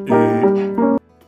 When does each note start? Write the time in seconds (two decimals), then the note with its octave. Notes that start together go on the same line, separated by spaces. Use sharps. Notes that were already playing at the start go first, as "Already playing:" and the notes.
Already playing: G3
0.09 A#3 D#4 G4 A#4
0.43 G3
0.78 A#3 C#4